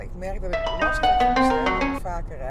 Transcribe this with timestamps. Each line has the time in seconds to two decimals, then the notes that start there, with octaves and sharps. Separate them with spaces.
0.53 E5
0.66 B5
0.81 D#4
1.03 F#5
1.20 B3
1.36 C4
1.50 A#4
1.66 F#3
1.81 C#4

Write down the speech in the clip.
Ik merk dat ik last krijg van mijn stem. Heb ik vaker.